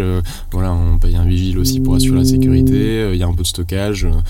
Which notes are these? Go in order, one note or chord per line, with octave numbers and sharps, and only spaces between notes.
C3